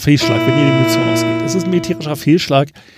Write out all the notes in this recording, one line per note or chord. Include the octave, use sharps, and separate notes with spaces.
A#2 E4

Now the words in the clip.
Fehlschlag, wenn dir die Munition ausgeht. Es ist ein militärischer Fehlschlag,